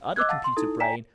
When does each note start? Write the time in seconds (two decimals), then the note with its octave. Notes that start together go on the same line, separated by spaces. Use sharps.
0.16 D#5 D6 E6 F#6 G#6
0.29 F5 F#5 A5 E6 A6
0.44 C6
0.57 D#4 E4 A4 D#6
0.80 D5 G5 G#5 A#5 B6 E7